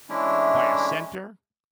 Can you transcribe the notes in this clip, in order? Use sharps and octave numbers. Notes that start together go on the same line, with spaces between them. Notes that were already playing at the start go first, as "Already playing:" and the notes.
E3 G#3 A3 C#4 D4 E4